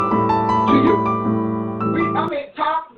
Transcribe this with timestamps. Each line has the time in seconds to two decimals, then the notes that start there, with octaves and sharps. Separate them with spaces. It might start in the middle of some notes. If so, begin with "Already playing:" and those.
Already playing: A2 G3 B5 D6 E6
0.11 A2 G3 B5
0.29 A5
0.49 B5
0.68 A2 G3 D6
0.87 B5
1.06 D6
1.25 A2 G3
1.81 A2 E3 G3 E6
2.00 D6